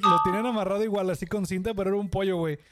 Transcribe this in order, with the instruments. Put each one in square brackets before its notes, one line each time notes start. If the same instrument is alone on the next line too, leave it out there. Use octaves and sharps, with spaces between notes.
[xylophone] A5 D6 D#6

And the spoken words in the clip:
lo tenían amarrado igual, así con cinta, pero era un pollo, güey.